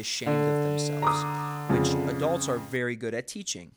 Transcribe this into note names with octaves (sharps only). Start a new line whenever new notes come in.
D3
A#5 D6 D#6
F2 C#3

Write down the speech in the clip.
ashamed of themselves, which adults are very good at teaching.